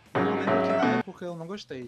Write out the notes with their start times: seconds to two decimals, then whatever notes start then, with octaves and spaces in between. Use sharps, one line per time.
0.15 G#1 G#2 F#3 C#4
0.47 G#1 G#2 F#3 C#4 E5
0.70 E5
0.80 B2 A3 F#5